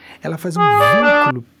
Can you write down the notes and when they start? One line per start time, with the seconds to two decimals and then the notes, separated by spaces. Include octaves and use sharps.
0.58 G#4
0.80 D5
1.02 D4